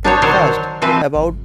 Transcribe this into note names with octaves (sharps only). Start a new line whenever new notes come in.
D4 D#4 C5 C#5
D#3 F#3 D4 C5 C#5
E3 F3 C4 B4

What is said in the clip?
podcast about